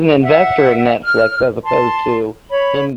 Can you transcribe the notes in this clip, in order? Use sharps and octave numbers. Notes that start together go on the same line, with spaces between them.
E5 F#5
F6
A5 C6
C#5 B5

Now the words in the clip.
an investor in Netflix as opposed to him